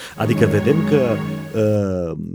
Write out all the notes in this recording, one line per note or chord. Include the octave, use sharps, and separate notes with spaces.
F#2 D#3 G#3 C#5